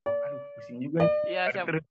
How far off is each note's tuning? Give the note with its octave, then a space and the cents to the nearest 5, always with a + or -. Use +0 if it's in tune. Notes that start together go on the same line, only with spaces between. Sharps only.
D5 -35
D5 +40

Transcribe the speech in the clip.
Aduh, pusing juga nih. Iya, siap, Terus.